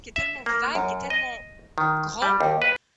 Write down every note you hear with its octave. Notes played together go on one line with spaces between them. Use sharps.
E5
A#3
F#2
D#5
D#3
G3
D#2
B4